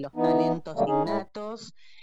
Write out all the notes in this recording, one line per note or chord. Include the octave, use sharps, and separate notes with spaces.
E3 B3 D#4
B2 D3 F#3 G3 A3 A#3
C#4 D#4 G#4
A2 G#3 E4